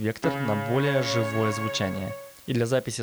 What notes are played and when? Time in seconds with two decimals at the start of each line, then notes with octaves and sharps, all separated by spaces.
0.24 C#3
0.79 C#5